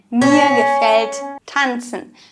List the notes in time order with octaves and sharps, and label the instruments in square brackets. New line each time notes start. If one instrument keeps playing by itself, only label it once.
[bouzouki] C#4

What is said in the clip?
Mir gefällt tanzen.